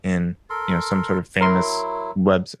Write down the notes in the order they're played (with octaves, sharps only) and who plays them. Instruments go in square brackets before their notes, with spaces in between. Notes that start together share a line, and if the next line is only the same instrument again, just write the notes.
[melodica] A4 A#4 C6
[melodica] F#3 E4 [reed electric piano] A#4 C6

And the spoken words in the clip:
in you know some sort of famous web